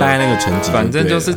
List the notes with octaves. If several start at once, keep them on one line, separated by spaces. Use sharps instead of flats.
D#4 C5 G#5
A2 E3 G#3 A3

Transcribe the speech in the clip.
大概那个层级，反正就是。